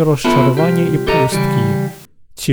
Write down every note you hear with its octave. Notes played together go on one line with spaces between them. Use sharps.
B3 E4 F4 A4 B4 C#5
C2 F4 G4
C2 G4 A4 D#5 A#5
C#3 E3 G3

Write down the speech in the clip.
rozczarowania i pustki. Ci